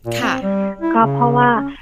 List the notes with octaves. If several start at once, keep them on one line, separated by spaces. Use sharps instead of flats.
A#2
C4
G3
E4
C#3
C#4